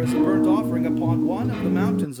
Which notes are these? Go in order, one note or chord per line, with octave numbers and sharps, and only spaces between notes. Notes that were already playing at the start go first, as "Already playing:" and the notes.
Already playing: B2
A#3 D#4
B2
A#3 D#4
B2
A#3 D#4
B2
A#3 D#4
G#2
F#3 A#3 C#4 G#4
G#2